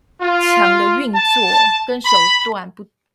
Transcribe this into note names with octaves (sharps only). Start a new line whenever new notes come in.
F4
A5
B5